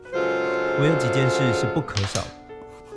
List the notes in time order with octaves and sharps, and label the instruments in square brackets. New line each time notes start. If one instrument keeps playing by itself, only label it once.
[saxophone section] C#3 F#3 G#3 F4 A4 C5